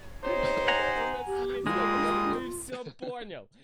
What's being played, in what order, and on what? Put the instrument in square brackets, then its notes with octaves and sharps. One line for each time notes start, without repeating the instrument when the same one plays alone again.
[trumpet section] D#4 G4 C5 [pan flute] C#5
[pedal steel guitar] F#5 G#5 A#5
[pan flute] G4
[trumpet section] G3 A#3 D#6 [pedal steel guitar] G#3 [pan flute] F4